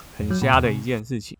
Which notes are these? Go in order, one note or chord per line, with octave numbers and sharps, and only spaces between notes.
F2
F#3
A#2
E2
C3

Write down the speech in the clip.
很瞎的一件事情。